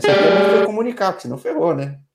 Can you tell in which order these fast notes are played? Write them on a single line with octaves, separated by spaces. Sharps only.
G#4 D5 G4